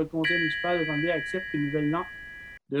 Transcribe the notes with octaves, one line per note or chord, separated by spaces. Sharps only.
G#6 A#6 B6 D7 F#7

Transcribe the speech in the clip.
le conseil municipal de Randier accepte une nouvelle lampe de